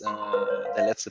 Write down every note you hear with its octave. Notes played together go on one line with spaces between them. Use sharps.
C6
A#5
B4
C#5
F5
E5